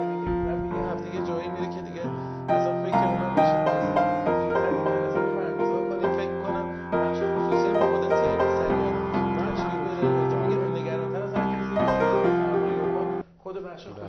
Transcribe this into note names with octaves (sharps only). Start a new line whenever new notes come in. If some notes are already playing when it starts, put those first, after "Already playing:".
Already playing: F3 F5 A#5
F3
G1
F2
F2
C3
F3 D#5 G5
C2 F5 A#5
D#3 D#5 G5
C5 F5
G2
C5 F5
F2 A#4 D#5
A#4
G4 C5
D#3
G4 C5
G3 F4 A#4
G3 F4 A#4
F2 G4 C5
F2
F2 A#4 D#5
G4
F2
F4 A#4
D#5
F2 G4 C5
A#4 D#5
F1
G4 C5
C2 G4
C2 F4
F2 F4
C3 G4
G3
G3
C2
C2 D#5
C5
A#4
G4
F3 F4
G4
F3
G4